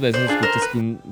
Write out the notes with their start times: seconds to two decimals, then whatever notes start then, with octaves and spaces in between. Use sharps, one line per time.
0.14 C5 D5
0.28 D4 F4 G#4
0.43 A#4 C5
0.62 B4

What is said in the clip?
veces escuchas que, un,